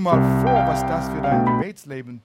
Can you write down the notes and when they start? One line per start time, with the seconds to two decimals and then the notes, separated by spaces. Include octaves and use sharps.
0.12 C2 C3 G3
0.47 G5
0.56 F5
1.24 F5
1.31 B2 A3 D4 G5
1.47 B5